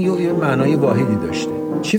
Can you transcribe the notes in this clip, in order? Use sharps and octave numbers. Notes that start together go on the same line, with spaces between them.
D#3
F3 G#3
G3 B3
G3 B3
D#3
D3 F3